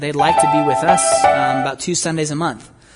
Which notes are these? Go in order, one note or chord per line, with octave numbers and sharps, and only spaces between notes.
G5
A5
E5 G5
E5 G5
E5
D5 F#5